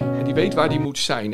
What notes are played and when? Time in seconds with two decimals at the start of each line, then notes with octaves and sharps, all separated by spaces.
0.01 B2 C#4
0.35 B2
0.68 B2 D#4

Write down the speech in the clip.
En die weet waar hij moet zijn.